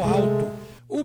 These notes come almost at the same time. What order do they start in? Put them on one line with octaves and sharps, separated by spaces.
C3 G#3 A3